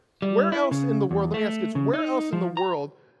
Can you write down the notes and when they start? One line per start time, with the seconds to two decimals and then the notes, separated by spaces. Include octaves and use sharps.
0.22 G3
0.52 E4
0.71 C#3
1.11 E2
1.34 A3
1.75 C#3
1.94 D#4
2.33 F3
2.57 A#5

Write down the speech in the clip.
Where else in the world, let me ask you this, where else in the world